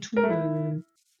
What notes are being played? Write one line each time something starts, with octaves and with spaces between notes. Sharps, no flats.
A#4
A3
E4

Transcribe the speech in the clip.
tout euh,